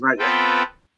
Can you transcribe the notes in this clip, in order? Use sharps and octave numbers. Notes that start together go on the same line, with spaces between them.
B3 C4 F4 A4 B4 G5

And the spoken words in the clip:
vaya.